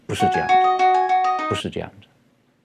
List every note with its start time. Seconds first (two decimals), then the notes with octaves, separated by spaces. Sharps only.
0.20 F#4
0.34 G#5
0.49 F#4
0.64 D#5
0.79 F#4
0.94 G#5
1.09 F#4
1.24 D#5
1.39 D#4